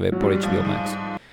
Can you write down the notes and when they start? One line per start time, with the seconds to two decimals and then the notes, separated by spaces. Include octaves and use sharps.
0.12 F#3
0.22 G#2 G3
0.43 F3
0.65 G#2
0.86 G#2